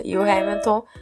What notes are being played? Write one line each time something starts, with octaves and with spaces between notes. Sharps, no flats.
E4
D#5
E5
D5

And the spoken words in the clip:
E o Hamilton